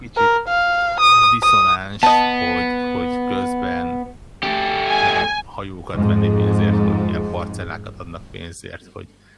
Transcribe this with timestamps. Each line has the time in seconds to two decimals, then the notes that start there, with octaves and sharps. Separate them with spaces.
0.17 A#4
0.48 F5
1.00 D#6
1.43 D#6
2.03 B3 D#5 A5
4.43 A3 G4
4.87 G#5
5.93 F2 G#2 G#3